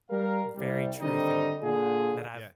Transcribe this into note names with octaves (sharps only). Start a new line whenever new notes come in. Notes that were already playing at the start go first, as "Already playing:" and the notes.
G3 A#4 F5
C2 G3
D3 D#3 G3 C4 D#4 D#5
A#2 D3 F4 G#4